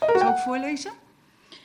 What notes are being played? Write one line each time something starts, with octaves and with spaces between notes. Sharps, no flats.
D#5
A#4
F#4
G5
F#5